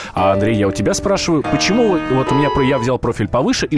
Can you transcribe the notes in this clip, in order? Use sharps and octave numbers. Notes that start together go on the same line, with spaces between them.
D4 G4
D#2 D#4 D#5 F5
F#4 G#4 A4 B5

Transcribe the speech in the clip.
А, Андрей, я у тебя спрашиваю, почему вот у меня я взял профиль повыше, и